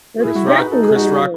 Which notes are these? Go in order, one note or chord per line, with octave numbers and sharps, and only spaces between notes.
F#4
E4 G#4
F#4
D#4 G#4
B4
D#4 A4
G#4
D#4 F#4
G#4